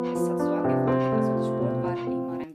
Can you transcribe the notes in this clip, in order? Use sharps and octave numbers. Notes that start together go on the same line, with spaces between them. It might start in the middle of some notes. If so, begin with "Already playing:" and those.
Already playing: F3 B3
F3
D4
C3
C4
A3
F4
B2
F4
C4